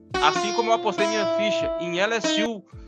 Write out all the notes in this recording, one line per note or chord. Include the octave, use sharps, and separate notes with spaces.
F#4
F4
E4
D#4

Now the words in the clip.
assim como eu apostei minha ficha em LSU